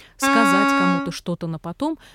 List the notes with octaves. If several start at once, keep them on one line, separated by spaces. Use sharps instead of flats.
C#4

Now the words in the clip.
сказать кому-то что-то на потом,